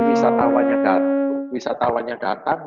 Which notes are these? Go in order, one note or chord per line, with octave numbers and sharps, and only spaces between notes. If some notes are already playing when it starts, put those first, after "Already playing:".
Already playing: A#3
C#4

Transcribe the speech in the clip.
wisatawannya datang, wisatawannya datang,